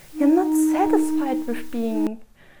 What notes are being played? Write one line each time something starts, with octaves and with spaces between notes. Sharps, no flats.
D#4
D#4